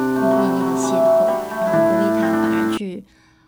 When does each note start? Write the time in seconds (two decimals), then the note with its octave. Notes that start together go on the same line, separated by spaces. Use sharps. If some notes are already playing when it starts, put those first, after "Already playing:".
Already playing: C3 D4
0.16 A3
0.31 F#3
0.37 G3
0.61 F#3
0.83 E3
1.06 F#3
1.28 G3
1.51 A3
1.67 E4
1.73 A2 D4
2.22 C4
2.33 D4